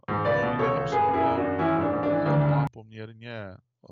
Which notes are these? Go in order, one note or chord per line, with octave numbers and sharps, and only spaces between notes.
G#2
C#2 B4 D5
B2
C#2 A4 C#5
C#2
F#2 G#4 B4
F#2
E4 G#4
F#2
D4 F#4
F#2
E3 C#4 E4
G#2
D4
G#2
D4
E3
D2 D4
C#3